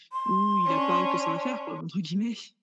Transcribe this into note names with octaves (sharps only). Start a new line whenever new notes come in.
C6
C#4 D4